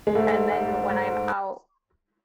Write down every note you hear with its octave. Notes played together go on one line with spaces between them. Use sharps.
G#3
G#2 A3
G#2
G#2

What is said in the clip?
And then when I'm out